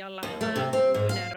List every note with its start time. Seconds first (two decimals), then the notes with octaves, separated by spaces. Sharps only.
0.23 D#2
0.41 A3
0.56 C3
0.73 C4
0.94 G#2
1.09 F5